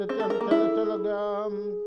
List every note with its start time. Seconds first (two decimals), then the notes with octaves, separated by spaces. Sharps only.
0.09 C4
0.20 A4
0.30 A#4
0.41 A#3
0.51 E4